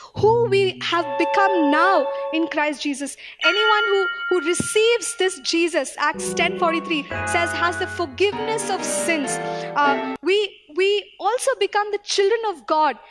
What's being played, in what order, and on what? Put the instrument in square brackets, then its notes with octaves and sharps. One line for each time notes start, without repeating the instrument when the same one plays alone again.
[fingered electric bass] B2
[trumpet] C#5 [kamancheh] A5
[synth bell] F6 A#6 C#7 F#7
[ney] A5
[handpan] G3 B4 [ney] F#4
[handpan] F3
F3
[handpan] C5 [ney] C#6
[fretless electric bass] F#2 A3 [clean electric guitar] E4 G#4 [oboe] F#4 [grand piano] C5 G#5
[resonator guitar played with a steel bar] D3 B3 G#4 A#4 A#5
B3 F4 G4 G#4
G3 G#3 C#4 D#4 G4 A#4
G#3 A#3
E3 F3 G3 B3 F4 A4
C4 G4 A4 A#4 E5